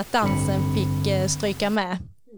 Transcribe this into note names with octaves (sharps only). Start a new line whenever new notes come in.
A1 G2 D3 C4 B5 C#7